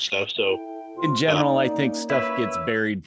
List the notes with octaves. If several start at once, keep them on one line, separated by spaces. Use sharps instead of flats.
E4 A4 G5
C3 F4
A#3 C#4 D#4 D5
E4 B4 C#5 E6